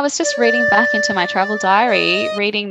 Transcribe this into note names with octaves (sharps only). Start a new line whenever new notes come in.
D5
C#5
D5
D#5